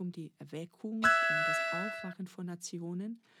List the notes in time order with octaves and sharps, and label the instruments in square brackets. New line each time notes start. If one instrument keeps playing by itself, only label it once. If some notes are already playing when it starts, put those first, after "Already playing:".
[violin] E5 [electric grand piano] E6 F#6 G#6